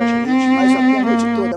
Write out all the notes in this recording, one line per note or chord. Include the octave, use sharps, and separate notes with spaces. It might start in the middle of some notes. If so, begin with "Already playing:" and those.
Already playing: A#3
C4
A#3